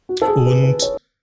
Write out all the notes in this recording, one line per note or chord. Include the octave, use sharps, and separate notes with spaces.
F#4
A4
G#4
B4
B4
C#5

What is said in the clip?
Und